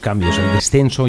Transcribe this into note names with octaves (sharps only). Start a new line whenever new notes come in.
E3 G#3 C#4 A#5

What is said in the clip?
cambios. El descenso